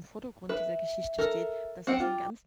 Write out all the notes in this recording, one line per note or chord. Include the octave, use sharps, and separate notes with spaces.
B4 E5
A4 A#4
C4 F#5 G5
F4 G5 D6